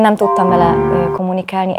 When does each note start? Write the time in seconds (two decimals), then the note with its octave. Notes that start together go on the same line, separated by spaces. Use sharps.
0.21 G4 F5 A#5 C6
0.49 D2 A#2